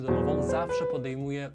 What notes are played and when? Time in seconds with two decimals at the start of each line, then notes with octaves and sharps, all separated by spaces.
0.08 E2 B2 F#3 C5
0.29 D5
0.49 C5
0.69 B4